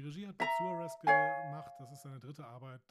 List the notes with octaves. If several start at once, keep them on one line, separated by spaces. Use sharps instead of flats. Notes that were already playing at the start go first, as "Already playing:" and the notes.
E5 A#5
C#5 F5 G#5